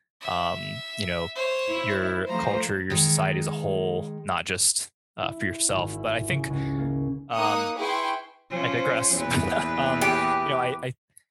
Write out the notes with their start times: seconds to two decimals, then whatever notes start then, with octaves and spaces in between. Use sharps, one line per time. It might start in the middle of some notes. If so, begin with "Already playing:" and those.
0.21 E5
1.36 C5 C#5
1.69 E4
2.27 F3 A3 C5 A#5
2.90 D#3 G#3
5.23 E4
5.68 G#1
5.92 E4
6.29 C#3
6.50 C#2
6.78 A#3
7.33 A#3 D#4 D#6 F#6 C#7
7.76 E4 G#4 B4 G5 C6 C#6
8.51 F3 C#4 C5
9.15 E2 A#2 B4
10.01 G4